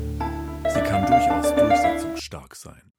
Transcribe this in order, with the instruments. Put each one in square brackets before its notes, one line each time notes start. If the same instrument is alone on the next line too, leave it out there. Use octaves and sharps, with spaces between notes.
[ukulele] E4 A5
E4
E5
D4 D5
F5
D4
F5
D4 A5
D5
D4 D5
F5
E4 E5